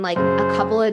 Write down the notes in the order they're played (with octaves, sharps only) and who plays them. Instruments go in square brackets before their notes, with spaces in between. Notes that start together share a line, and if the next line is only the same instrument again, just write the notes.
[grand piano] F#2 C#3 [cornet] C5